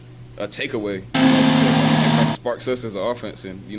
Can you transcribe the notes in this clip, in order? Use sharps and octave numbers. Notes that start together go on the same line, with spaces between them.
D#2 A2 C4